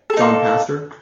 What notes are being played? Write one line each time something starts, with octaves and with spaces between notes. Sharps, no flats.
A#3 D#4 G#4 A4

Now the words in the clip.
John Pastor,